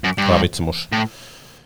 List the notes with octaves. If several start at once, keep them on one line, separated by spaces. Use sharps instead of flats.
F#2
G2
A2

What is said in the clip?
ravitsemus